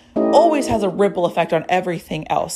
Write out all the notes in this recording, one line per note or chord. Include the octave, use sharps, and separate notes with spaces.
A3 C#4 D#4 E4 G4 D#5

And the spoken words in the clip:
always has a ripple effect on everything else.